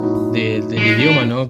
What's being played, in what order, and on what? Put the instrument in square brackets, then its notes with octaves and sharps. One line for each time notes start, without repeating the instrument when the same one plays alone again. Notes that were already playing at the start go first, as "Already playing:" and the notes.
Already playing: [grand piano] A2 F#3 B3 D#4 F#4
[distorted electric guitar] G#3
D4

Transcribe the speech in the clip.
del idioma, ¿no?